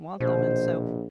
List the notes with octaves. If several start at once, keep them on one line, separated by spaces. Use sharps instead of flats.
A#1 B2 C5